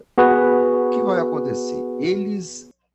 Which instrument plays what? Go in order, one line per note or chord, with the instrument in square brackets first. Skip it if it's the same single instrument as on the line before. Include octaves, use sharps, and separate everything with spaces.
[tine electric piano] B3 F#4 G#4 B4